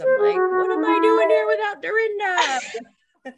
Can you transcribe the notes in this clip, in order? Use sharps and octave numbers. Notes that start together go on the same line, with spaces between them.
C5
G#4
F#4
F#4
F#4
D#4
E4
E5
D#5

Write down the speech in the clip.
I'm like, "What am I doing here without Dorinda?"